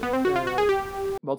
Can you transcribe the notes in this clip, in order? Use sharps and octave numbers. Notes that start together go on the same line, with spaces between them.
B3
C4
F#4
F4
F#4
G#4
G4